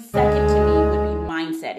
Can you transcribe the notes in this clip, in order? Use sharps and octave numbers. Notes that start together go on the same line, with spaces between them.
D2 G#3